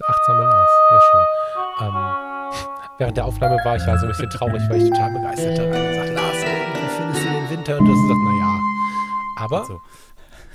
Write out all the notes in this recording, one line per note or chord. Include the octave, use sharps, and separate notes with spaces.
D#5
D#5
F#4
C#4
G#1
F5
G#6
F2
E6
A2
F4
G5
E3
D5 F#5
G4 B4 D5 G#5
A#4 E5
D4
D3 F#4 A4 A#5
C3 G#3 D4 C6